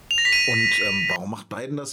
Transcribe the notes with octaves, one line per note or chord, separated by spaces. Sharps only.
F7
A#6
B6
D#7